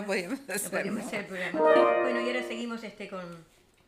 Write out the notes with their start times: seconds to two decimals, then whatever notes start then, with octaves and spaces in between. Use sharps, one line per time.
1.54 D#4
1.59 A#4
1.65 D#5
1.70 D5
1.76 F4